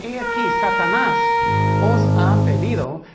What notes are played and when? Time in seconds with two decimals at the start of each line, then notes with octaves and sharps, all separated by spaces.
0.22 A#4
1.44 G#1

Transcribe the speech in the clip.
he aquí, Satanás os ha pedido